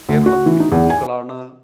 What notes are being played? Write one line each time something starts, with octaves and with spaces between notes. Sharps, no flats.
D2
F#4
E3
D#4
E2
G#5